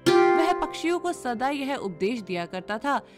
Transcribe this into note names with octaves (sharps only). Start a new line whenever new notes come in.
F4 G4